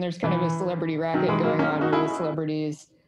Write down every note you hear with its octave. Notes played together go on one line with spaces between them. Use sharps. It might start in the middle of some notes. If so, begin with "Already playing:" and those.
E3
D#3 F#3
E3 G#3
F#3 A#3
A#3 C#4
D#4 F#4
E4 G#4